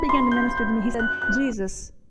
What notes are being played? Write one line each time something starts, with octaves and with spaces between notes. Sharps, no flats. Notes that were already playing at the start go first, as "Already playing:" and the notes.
Already playing: B5
C6
G6
G6
F#6
F#6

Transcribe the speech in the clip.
began to minister to me. He said, Jesus,